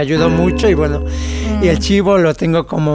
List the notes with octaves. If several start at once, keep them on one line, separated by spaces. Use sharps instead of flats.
D2 C3 B3 G#4 C6 E7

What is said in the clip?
ayudó mucho y bueno, y el mm. chivo lo tengo como